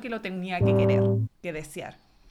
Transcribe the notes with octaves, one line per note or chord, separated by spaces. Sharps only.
A2 G3 C4